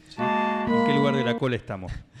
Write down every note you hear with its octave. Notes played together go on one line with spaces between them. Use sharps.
G#3 A#3 F#4 A5
G#3 A#3 B5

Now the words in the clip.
¿sí? ¿En qué lugar de la cola estamos?